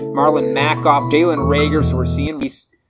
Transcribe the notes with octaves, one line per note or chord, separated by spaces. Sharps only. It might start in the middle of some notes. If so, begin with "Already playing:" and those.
Already playing: C#3 A3 E4 A4
C#3 A3 E4 B4
A4
B2 B3 E4 B5
C#6
B2 B3 E4 B5
E2 B2 A3 C#6
E6
E2 B2 A3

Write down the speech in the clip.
Marlon Mack off, Jalen Reagor, so we're seeing these